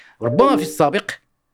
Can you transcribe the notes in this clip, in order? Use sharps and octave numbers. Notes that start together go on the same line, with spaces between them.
D5
A4
G4
D4
A#4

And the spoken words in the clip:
ربما في السابق